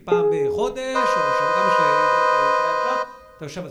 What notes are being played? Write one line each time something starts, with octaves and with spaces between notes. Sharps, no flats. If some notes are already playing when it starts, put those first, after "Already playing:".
G#4
B4 C5 D#5